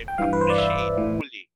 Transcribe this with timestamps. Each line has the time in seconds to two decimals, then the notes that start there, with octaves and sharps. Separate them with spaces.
0.08 G5
0.18 G2 E3 F5
0.33 B4
0.41 C5
0.50 D5
0.58 E5
0.97 A2 E3